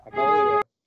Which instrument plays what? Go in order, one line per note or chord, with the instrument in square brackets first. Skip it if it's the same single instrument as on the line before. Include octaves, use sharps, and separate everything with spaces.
[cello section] G#4